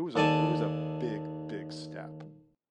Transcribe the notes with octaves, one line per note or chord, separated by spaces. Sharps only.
D#2 A4 D5 G#5 A5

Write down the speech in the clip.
was a it was a big big step.